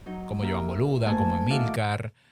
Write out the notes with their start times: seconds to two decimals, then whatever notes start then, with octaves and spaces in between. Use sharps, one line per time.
0.06 F#3 D#4
0.41 A#3 E4 G4 A#4
1.05 D2 A3 A#3 G#5 A5
1.50 D#3 E4 F#4 A4 F5 D6